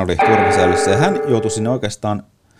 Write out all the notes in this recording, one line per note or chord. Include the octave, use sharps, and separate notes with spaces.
G#4 A4 D5 G5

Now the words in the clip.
oli turvasäilössä ja hän joutui sinne oikeastaan